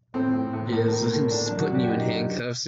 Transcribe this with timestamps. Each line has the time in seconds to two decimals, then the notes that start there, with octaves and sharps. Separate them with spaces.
0.14 A2 C4
0.33 A2
0.53 A2
0.72 A2 A#3
0.87 A3
0.92 A2
1.02 A#3
1.11 A2
1.31 D3 D4
1.46 F#2 D4
1.60 F#4
1.70 F#2 G4
1.89 F#2 D#4
2.09 D3